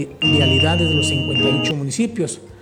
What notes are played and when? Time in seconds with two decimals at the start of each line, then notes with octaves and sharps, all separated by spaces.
0.22 F#2 D#3 A#3 D#4 F7
0.41 F#7
0.60 F7
1.35 B2 A#3 D#4 G#4 F7